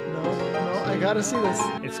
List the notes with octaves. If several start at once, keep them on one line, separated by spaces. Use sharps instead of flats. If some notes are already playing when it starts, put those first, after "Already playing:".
Already playing: C#3 G#4 A#4 C5 C#5
C3 F3 A#3 G#4 C5
A#4 C#5
D#5 G5
C3 D#3 G#3
C6
A#2 G#3 G5 A#5
G#5 C6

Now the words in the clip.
Your No, eyes. no, I gotta see this. It's